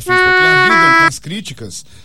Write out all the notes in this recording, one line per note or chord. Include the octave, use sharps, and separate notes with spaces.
F#4
E4